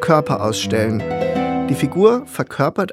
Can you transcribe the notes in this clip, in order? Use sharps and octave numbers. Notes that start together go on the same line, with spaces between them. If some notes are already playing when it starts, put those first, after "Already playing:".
Already playing: D3 B4
G2
G2
E2 E5
F#5
C5 E5
C4 D5 F#5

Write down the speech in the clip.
Körper ausstellen. Die Figur verkörpert